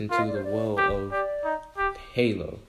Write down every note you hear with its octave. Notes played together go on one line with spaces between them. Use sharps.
F4 A#4
D#5
D5
C5
D5
G4
G4 D5
D#4
G4